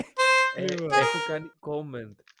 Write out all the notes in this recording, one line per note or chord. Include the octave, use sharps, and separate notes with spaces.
C5
G#4
A#4